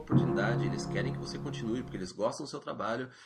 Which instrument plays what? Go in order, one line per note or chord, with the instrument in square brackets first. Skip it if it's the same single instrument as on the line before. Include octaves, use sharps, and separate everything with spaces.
[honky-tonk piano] C#2 F3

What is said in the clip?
oportunidade, eles querem que você continue, porque eles gostam do seu trabalho.